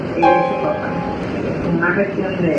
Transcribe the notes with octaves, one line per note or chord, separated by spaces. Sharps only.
C5 C#5 G5 G#5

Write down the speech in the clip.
ella y su papá. Una cuestión de...